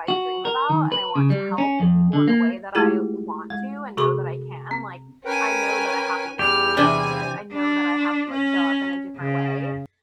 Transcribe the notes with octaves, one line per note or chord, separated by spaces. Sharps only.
F#4
A#4
D#3
B4
C#3
G3
C#4
F2
D3
A#3
G#3 A3 E4 F4 G4 G#4
G#3
C3 F#4 G#4 B5 C#6 D6
C4
C#4 A#4 B4 G5 G#5
E2 G3 G4 F6
C3 E3 C4 D4 G#5
D4
C#4
C#3